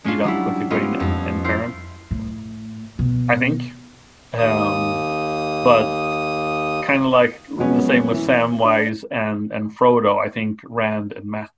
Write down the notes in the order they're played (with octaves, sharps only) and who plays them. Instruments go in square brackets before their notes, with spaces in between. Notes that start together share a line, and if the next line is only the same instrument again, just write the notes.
[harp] G#3 C#4 D4 F4
F#3 G3 E4
G3 B3 C#4 E4 F4 D#5
F2
E4 F4 C5
[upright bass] A2
B2
[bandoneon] D#2 D#6
[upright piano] F2 F#3 G#3 B3 C#4
E3 E4
D4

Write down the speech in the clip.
meet up with Egwene and, and Perrin. I think. Um, but kind of like the same with Samwise and, and Frodo, I think Rand and Mat